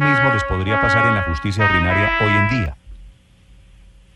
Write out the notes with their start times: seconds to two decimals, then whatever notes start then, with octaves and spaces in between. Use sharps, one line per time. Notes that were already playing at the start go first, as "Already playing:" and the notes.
Already playing: C#4
0.69 C#4
1.60 D#4
1.90 E4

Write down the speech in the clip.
mismo les podría pasar en la justicia ordinaria hoy en día.